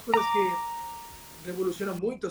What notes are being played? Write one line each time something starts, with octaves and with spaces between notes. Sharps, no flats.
A#5 D6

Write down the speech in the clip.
coisas que revolucionam muito,